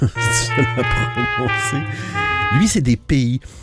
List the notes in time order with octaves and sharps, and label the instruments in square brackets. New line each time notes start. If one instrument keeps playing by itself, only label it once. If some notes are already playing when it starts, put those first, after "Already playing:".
[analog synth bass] A#2 [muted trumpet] A#4
[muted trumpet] A4
G#4
G#4
[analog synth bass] A2 [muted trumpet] G4
[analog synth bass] A2
G#2
A2
[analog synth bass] G2 [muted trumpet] G#4
[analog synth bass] F2
G2